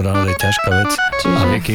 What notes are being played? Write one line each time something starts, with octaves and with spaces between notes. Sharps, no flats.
D4
C#5
G#5
E5
F#5
D4
F#5
C#5
C#4
B3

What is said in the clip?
naozaj ťažká vec. Čiže- A Vicky